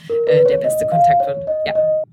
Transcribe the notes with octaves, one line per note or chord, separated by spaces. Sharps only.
A#4
B4
C#5
D#5
F5
C#5
D#5
D#5